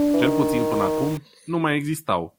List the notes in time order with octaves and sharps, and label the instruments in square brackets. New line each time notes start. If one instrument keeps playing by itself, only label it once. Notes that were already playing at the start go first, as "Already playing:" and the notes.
Already playing: [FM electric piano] D4
[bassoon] E3
D#3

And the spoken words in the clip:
cel puțin până acum, nu mai existau.